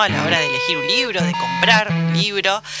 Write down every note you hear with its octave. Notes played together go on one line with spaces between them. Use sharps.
G#2 D3
B4
F3
F3 A#5
E3